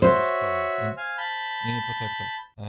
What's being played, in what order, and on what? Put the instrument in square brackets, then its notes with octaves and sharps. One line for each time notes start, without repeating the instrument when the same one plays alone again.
[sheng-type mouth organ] F#4 C#5 E5 [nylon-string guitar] C5
[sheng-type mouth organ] F5 G#5 F6
A5 B5 G6